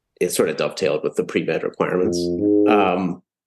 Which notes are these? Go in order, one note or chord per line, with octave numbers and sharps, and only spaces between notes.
F2
G#2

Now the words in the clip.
it sort of dovetailed with the pre med requirements. Um,